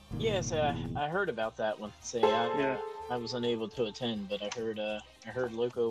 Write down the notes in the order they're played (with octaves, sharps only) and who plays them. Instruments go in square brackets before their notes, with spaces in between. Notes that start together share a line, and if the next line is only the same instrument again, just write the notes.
[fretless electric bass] G1 D#3 [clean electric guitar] C2 A#2
[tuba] E2
[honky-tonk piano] G#4 A4 C5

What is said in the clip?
Yes, I, I heard about that one. Say I uh, I was unable to attend, but I heard uh, I heard Loco